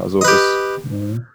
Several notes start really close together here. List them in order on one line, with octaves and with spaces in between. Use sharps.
D#5 B4 G4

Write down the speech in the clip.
Also das Mhm.